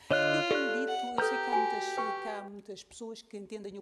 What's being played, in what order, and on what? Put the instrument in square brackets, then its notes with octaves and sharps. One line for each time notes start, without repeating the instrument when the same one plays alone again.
[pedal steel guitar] D3 D#5 F#6 [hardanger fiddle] F4 [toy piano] C#5
[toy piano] G4 D5 F5 [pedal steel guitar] A4 F#6
[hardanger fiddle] F#5
[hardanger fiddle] G4 [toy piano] A4 B4 [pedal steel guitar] A#5 G6
[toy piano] F#4 G#5
B4 G5 C#6